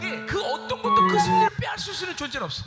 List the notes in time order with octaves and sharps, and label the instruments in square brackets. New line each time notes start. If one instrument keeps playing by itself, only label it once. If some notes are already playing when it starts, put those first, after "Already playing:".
Already playing: [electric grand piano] A3
[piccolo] F#6
F#6
[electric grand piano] G#3 [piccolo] C#6
[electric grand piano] F#3 [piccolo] B5
[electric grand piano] F3 [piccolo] G#5
[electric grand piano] F#3 [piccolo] A5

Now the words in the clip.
예, 그 어떤 것도 그 승리를 빼앗을 수 있는 존재는 없어.